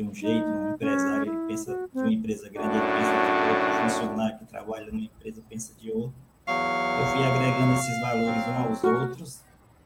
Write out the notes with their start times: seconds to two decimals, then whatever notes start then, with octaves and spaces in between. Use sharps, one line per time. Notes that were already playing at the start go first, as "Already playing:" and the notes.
0.22 D#4
0.81 C#4
1.26 E4
1.67 F#4
1.94 C4
2.56 F#2 A2 D4 F#4
6.48 E2 F#3 F5 C#6
8.26 F#3 C4
8.84 F#4 A#4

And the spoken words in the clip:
um jeito, um empresário ele pensa de uma empresa grande, ele pensa de outro, um funcionário que trabalha numa empresa pensa de outro. Eu fui agregando esses valores uns aos outros